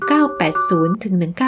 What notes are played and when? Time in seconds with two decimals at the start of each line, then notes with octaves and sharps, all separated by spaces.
0.02 G4 D6 F#6
0.29 C#5
0.55 F#4 D6 F#6